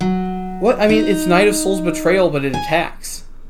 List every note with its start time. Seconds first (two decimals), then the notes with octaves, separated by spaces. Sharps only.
0.01 F#3
0.89 D#4
2.54 G#5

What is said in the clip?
What I mean, it's Night of Souls' Betrayal, but it attacks.